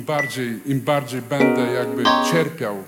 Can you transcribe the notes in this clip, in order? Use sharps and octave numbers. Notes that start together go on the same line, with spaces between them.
B6
B3 C#4 F#4 G#4 A#4 D#5 B6 D7
G4 C#5 D#5 G5 A#5 C6